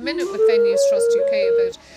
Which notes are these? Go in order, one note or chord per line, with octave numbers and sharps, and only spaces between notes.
E4
F4
G4
A4
A#4
C#5
A#4
C#5
A#4